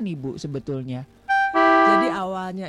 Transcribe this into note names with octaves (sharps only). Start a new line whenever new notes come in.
G5
E4 G4